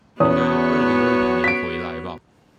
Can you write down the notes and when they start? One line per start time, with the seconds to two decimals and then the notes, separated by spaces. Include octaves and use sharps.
0.20 E2 B3 C#4 F#4 C#5 D#6
1.44 B6 D7